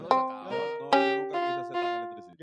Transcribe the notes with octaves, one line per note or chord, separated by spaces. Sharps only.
C4
A#4
C#4 G4
F4
F4